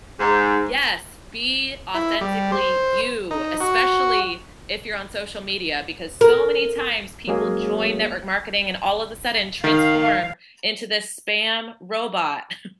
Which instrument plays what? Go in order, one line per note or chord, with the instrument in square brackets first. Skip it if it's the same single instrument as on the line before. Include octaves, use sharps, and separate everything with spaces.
[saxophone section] G#2
[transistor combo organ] E4
G3
C5
D#4
F#4
[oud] A#4
[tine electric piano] F#3 G#3 A#3 C#4 G#4
[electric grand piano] D#3 [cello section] F5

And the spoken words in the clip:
Yes, be authentically you, especially if you're on social media, because so many times people join network marketing and all of a sudden transform into this spam robot.